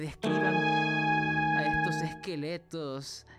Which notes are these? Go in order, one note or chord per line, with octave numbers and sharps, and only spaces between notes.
D#3 A3 G#5